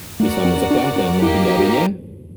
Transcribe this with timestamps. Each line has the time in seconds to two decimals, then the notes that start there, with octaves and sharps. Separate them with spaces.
0.20 A3 F#4 A#4 D5 F#5
0.45 C4
0.58 C#4
0.71 D4
0.96 C#4
1.21 A#3 D#4 E4 G4
1.35 F4
1.47 F#4
1.60 F#4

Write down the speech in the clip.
bisa mencegah dan menghindarinya